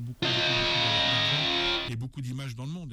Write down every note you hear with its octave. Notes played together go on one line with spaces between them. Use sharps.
F4 D#5